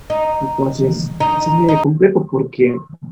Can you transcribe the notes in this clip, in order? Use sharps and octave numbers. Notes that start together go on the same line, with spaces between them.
D#4
D#4
D#4